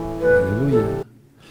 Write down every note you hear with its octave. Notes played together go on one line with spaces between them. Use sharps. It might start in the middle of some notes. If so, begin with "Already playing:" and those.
Already playing: A2 E3 A3
A2 E3 A3 B4
C3 E3 A3 D4 G4 A4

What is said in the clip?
Aleluya.